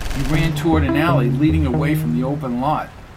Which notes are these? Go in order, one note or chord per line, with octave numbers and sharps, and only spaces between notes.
D3
E2
E4
C#3
E2
D#3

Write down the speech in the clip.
he ran toward an alley leading away from the open lot.